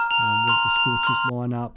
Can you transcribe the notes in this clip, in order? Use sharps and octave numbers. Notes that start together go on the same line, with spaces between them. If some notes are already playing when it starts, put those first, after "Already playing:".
Already playing: A#5 F6
F7
C6 F6 F7
F7
C6 F6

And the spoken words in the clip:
um, with the Scorchers lineup.